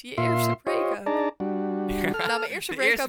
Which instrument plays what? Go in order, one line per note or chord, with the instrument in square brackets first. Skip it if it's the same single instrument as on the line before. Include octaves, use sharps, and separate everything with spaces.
[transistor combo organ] A#2 F4 E5 C6
F4 G4 C5 C#5 D#5
D4 D#4 G#4 D5 A5 A#5
G3 D4 F#4
A4 F6